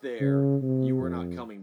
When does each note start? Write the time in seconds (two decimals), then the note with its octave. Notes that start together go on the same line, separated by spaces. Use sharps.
0.20 C#3
0.62 C3
1.02 F2